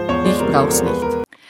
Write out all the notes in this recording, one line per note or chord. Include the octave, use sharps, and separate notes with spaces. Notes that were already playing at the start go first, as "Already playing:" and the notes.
Already playing: G#2 F3 C5
E2 C#5
G#3 D5
C3 A#4
F3 A4
E2 A#4
G#3 B4
A#4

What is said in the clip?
Ich brauch's nicht.